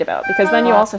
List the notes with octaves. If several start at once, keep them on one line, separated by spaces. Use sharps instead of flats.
G5
D#4
F#3